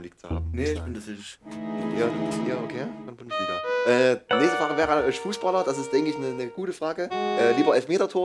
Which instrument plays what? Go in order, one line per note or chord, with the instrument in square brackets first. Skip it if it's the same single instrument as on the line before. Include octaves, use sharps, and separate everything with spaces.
[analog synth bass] E2
[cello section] D3 E3 A3 D#4 E4 G#4
[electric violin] D#5
B4
[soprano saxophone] A#4 [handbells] B4 C#5 E6 [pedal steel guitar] D5 F#5
[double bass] G#3 [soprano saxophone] F#4